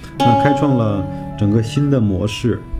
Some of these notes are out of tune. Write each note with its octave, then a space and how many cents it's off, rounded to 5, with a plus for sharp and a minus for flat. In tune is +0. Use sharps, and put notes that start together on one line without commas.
C#4 +0